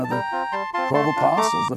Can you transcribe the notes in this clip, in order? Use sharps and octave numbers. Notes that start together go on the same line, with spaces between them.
A5
G3 G5 A#5
C4 F4
G3 A5 C6
C4 F4 A5 C6
A3 A5 C6
D4 F4
A3 A#5 D6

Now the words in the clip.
of the twelve apostles, the